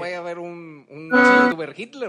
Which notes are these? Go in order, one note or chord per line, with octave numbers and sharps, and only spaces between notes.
B3 C#4 E6 F#6